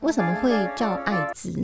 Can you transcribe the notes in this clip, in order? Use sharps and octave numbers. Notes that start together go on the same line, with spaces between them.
A3
D4 G#4 D5 F5
A3
D4 G#4 D5 F5
C#4
F4 A4 D5
C#4
F4 A4 D5